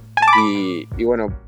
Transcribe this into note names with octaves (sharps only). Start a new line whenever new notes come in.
G#5
A5
D6
B5
D6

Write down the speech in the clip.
Y, bueno,